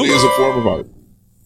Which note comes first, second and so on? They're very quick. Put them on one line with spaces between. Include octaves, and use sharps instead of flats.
C5 D5 B5